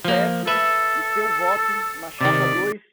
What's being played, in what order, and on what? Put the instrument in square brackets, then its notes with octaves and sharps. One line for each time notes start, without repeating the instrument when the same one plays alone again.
[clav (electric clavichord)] F3 A#3
[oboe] A4 [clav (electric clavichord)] B4 E5
[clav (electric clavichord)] C3 D#3 [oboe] D5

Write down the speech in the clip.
peço o seu voto na chapa 2,